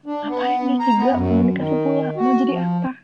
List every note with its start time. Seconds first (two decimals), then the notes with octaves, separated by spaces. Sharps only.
0.06 D4
0.28 B3
0.80 A#5
0.97 B3
1.13 F#2
1.55 D#3
2.17 F#4
2.49 F3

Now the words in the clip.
ngapain D3 komunikasi pula mau jadi apa?